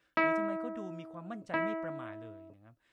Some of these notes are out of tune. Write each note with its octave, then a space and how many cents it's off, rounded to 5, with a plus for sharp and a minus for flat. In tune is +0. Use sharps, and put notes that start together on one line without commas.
E4 -35
E4 -25